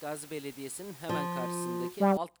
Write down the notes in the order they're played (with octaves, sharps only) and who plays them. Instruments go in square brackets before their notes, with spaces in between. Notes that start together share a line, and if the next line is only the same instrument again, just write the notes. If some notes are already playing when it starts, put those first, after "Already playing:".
[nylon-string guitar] F3
[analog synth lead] G3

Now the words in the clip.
Gazi Belediyesi'nin hemen karşısındaki alt